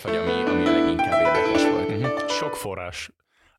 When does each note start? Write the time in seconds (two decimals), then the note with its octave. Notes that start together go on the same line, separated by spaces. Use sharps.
0.08 A3
0.27 B3
0.47 D4
0.66 E4
0.99 G5
1.12 E5
1.25 B4
1.35 A4
1.45 E4
1.55 D4
1.65 A4
2.04 D5
2.17 D5
2.30 B4